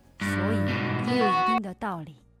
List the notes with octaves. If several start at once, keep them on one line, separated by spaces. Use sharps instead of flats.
G2
G#2 B2
B3
F#4